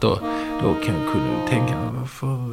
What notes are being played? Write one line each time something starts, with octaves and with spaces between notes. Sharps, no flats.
A#3 D#4
A#3
A#4
A#4
F3
A#3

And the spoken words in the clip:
Då, då kan, kunde du tänka, varför,